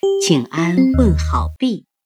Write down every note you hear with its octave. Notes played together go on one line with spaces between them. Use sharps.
G4
E4
C4
D#2